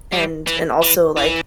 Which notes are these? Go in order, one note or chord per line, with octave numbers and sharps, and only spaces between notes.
G3
E3
E3
E3